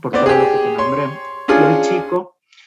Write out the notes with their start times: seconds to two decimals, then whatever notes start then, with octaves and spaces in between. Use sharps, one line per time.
0.13 B3 C4 D5
0.26 G4 G#4
0.78 C#5 C6
1.48 C#4 D4 F4 G#4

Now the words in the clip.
Por todo lo que te nombré. Y al chico,